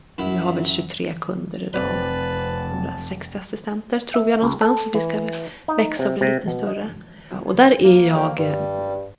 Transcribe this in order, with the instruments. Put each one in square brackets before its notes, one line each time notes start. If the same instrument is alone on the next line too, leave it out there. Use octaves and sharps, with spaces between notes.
[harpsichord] F#2 E4 B5
[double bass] F1 [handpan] C4 D5 [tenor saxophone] B4 [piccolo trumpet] A5
[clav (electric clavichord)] E5
C#2
A4
E3
D#4
C3
C3
B2
D#5
[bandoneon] A#3
[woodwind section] D3 F3 G4
[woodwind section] G2 [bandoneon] G3